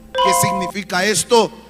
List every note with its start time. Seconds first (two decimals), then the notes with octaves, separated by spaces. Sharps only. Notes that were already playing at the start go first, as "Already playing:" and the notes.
0.15 C5
0.18 B5
0.22 C6
0.25 F5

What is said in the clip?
¿Qué significa esto?